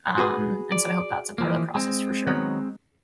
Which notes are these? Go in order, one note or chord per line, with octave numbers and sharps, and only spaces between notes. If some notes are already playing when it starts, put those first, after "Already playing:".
F#4 G#4 B4
D5
E3 F3 A#3
G#3 C4
D#3 F#3 B3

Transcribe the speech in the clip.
Um, and so I hope that's a part of the process for sure.